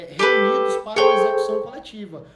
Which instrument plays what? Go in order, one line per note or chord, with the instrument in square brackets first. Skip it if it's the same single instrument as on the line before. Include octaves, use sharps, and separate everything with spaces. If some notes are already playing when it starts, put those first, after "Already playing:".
[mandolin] G4 A4 B4
[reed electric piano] G#4 A4 C5 [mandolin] C#5 G5